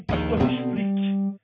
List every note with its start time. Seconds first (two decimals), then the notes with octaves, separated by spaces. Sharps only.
0.08 A#1 D#2 D#3
0.40 B2 D3 B3 C4
0.76 G3